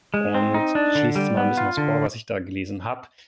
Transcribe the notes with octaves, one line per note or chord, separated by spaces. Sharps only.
G#3
C4
D#4
D4
D3
G3
B3
F4
D3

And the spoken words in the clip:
Und ich lese jetzt mal ein bisschen was vor, was ich da gelesen habe.